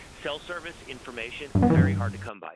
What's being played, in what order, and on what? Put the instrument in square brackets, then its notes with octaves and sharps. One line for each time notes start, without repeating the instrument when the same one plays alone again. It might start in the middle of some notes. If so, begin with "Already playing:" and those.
[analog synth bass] G2
B3
E3
G2